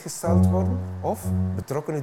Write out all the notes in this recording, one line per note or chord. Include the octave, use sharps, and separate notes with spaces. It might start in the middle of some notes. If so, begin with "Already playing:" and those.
F#2
F#2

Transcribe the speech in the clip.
gesteld worden of betrokkenen